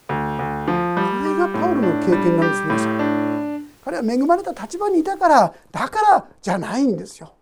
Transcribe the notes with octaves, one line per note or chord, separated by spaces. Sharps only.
D2
D2
F3
G3
G4
A2
D4
G3
G4
A2
D4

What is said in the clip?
これがパウロの経験なんです皆さん。彼は恵まれた立場にいたからだからじゃないんですよ。